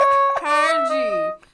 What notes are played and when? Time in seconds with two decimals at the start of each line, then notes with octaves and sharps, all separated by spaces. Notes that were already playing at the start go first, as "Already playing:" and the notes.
Already playing: C#5
0.47 D5
0.68 E5
0.90 D#5
1.11 D#5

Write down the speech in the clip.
Heard you.